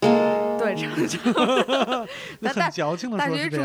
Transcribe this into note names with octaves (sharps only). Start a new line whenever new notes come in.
G#3 A#3 A4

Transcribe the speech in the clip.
对，差不多。那大很矫情的大橘住。